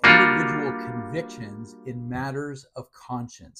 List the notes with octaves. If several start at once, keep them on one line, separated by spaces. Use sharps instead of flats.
G3 A#3 D4 F4 F#4